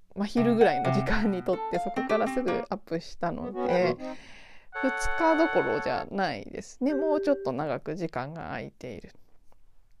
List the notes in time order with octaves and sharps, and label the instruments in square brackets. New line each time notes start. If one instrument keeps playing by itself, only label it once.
[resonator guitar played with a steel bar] C3
F#5
C3
B2
A4
F5
C4
G4
C4
A#3
[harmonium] B3
B3 C#4 F#4
G#4 B4 F#5 G5
B2 E3 F#3 A#3 F4 F#4
C4 D#4
[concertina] A4 C#5 [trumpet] F#5
[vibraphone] G4